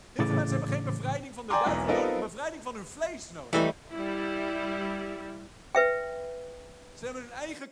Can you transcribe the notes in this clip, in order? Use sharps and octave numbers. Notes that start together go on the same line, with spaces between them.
A2 C#3 E3 D6 A6
D5 G5 G#5 A#5 C6 D6
E1 B1 E3 A#5
B3 C4 D#4 F4 A4 A#4
E3 G3 A3 D#4
G3 E4
B4 E5 G5